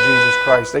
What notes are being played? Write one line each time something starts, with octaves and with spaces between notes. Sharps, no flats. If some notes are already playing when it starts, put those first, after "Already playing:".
Already playing: B4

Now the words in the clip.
Jesus Christ. They